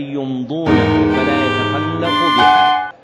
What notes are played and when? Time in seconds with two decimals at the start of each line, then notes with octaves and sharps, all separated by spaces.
0.66 E2 G#2 D#4 A#4
1.10 G4
2.04 D4 C6
2.38 F#5 G#5 F#6